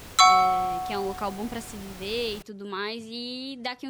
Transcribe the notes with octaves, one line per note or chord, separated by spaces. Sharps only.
F#5 C#6 E6